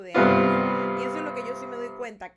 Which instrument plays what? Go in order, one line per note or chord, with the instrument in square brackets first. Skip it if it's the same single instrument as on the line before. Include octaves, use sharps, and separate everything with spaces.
[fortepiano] G2 C3 B3 F4